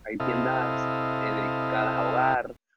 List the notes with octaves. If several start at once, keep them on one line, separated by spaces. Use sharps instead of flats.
C3 E4 A4 D#5 F5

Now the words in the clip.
Hay tiendas eh, dedicadas a hogar,